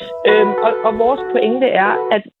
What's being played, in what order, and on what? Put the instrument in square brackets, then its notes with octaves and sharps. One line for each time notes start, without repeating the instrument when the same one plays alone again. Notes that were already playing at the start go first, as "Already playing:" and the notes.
Already playing: [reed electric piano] B4 E5
F#4 B4
A4
F#4
F#4
B4
A4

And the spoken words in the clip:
Øhm, og, og vores pointe er, at